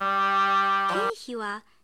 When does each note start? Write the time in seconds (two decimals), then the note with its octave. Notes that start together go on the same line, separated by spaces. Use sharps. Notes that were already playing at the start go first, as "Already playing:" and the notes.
Already playing: G3
0.90 F3
0.94 G3